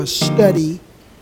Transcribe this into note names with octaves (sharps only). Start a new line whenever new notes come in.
D3 F3 A#3 D#4 G4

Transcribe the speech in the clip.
a study